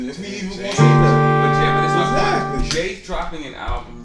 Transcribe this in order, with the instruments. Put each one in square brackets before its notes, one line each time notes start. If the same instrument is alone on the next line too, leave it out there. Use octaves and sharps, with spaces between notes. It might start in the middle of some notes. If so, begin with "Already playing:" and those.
[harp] D3 A#3 F4 [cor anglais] G4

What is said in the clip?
If we even want to say that. Jay- But Jay, but this is my Exactly. point. Jay's dropping an album.